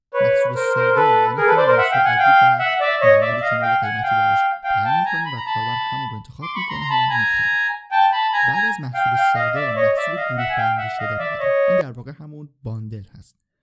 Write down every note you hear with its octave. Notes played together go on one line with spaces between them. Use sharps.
B4 C#5
A#4 C5
A#4 C5
A4 B4
G#4 A#4
A4 B4
C5 D5
A#4 C5
E5 F#5
F5 G5
F#5 G#5
F5 G5
E5 F#5
D5 E5
C#5 D#5
D5 E5
D#5 F5
F5 G5
F#5 G#5
F5 G5
F5 G5
G5 A5
G#5 A#5
B5
A#5
A5 B5
C6 D6
B5 C#6
A#5 C6
A#5
A5 B5
G#5 A#5
G5 A5
A5 B5
G#5 A#5
G#5 A#5
F5 G5
F5 G5
D#5 F5
D5 E5
C#5 D#5
D5 E5
D#5 F5
E5 F#5
G#5
F5 G5
E5 F#5
D#5 F5
D5 E5
C#5 D#5